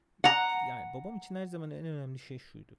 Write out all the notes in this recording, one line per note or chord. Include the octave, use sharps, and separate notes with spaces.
F#5 A#5